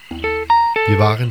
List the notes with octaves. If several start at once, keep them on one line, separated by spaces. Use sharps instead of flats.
A4
A#5
A4